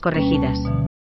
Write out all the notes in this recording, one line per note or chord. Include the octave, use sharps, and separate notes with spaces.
D2 B2 G3 A#3 C#4 B4
A5
B2 D3 E3 F3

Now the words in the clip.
corregidas.